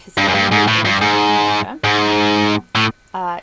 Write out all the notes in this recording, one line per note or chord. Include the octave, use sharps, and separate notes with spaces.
G2
F#2
G2
G#2
A2
G2
G#2
G#2
A2